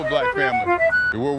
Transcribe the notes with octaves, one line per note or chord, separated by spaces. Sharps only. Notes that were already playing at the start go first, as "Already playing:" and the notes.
D#5
B4
G4
F#5
F4
E5
F#6